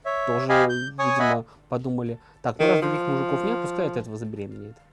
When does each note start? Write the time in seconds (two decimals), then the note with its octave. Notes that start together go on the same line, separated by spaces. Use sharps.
0.05 C#5 E5
0.49 G4 D#5 F5 G#5 B5
0.69 G6
0.99 C#5 G#5 C#6 D#6
1.19 D#5 E5 F#5 G#5 B5
2.60 D#3
2.82 F3